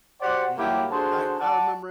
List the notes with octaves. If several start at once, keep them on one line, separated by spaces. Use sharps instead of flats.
F#4 G4 C5 D5 F#5
F#3 G3 A#3 E4 G4
D3 F#4 G#4 C5 A5 C6
D5 F#5 A5